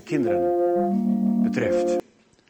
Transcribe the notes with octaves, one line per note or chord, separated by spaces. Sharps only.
F4
C5 F5
F4
C5 F5
G3
A#3 D4
G3
A#3 D4
D4
F4 C5 F5
D4